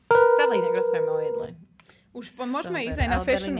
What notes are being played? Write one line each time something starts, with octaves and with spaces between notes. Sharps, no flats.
A#4 B4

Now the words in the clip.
Stále inak rozprávame o jedle. Už po, môžeme Dobre, ísť aj na Fashion.